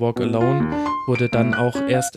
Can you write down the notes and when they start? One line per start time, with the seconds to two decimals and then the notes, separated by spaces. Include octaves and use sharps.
0.16 B2
0.41 F4
0.60 D#2
0.72 D4
0.86 C6
1.15 D7
1.32 A2
1.53 F#6
1.75 C#4
1.93 F5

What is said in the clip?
Walk Alone wurde dann auch erst